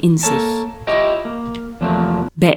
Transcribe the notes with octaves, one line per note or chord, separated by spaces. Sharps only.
A#3 A4 A#4 C#5 A5
E4 F4 G4 C#5 D#5 G5
A#3
E2 C3 F3 F#3 A3 A#3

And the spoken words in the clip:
in zich. Bij